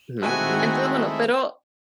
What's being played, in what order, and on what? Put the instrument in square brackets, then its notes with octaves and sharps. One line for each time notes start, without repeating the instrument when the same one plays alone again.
[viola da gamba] D#3 C4 [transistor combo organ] G#3 A3 E4 [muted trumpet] F#4 [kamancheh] F#5 G#5